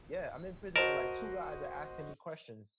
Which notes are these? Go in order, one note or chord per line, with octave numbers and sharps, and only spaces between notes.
F#4 A#4 C5 D#5 A5